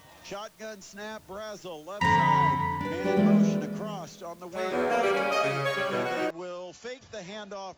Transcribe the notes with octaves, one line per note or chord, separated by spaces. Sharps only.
F2 D3 A#5 B5 B6
D4 B4
D4 F#4 G4 B4 D5
E3 G#3 A#3 C4 D5 E5
F#3
E2
A#3
G3
C#4
D#5
C#3
C#5
G3
B2
F#4
D#4